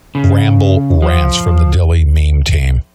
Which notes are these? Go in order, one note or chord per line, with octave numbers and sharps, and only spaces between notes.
C#3
F3